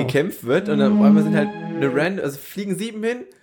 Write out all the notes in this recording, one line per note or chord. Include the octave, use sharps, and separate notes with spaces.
G#3
G#5
E3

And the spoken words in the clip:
die gekämpft wird. Und dann auf einmal sind halt eine Random, also fliegen sieben hin,